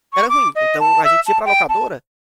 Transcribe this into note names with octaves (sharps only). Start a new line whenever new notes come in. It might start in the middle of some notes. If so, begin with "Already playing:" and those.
C#6
D6
D#5
A5
E5
A5
G5
A5